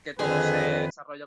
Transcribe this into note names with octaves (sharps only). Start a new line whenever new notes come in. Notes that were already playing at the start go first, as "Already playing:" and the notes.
F2 D3 D#3 G#4 B4 G#5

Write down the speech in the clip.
que todo se desarrolla